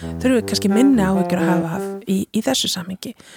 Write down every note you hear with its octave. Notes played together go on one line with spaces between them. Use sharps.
E2
G2
G3
D#2
F3
E3
G3